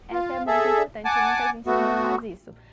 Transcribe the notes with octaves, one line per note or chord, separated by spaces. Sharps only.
F4
G#4 A4 E5
F#5 G#5 A5 D6
A3 B3 F#4